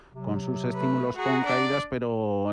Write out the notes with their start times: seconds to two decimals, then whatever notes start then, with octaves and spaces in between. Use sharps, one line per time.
0.12 C3 F#3
0.74 A3 B4
1.16 F#4 G#4 F#5 A#5
1.45 D4 D5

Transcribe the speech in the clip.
con sus estímulos con caídas, pero